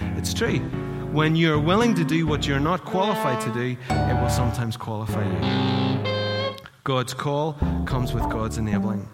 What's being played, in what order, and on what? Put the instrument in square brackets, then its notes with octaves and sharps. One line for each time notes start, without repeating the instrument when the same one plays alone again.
[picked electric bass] F2 G#2
D#1 A1 C3 E3
A1 C#3 F#3
C2 A2
D3 F#3 A#3 C4
A#1 F#2 A#2 D3
[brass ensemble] A3
[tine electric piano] D2 G#2 [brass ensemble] C#3 G3 D4 [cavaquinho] F#5
[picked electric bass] G#2 F#3
[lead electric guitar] C3 G3
C5
[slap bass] D2 F3 C4
D1
D1 B1 A#2 D4
D2
G3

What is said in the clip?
it's true. When you're willing to do what you're not qualified to do, it will sometimes qualify you. God's call comes with God's enabling.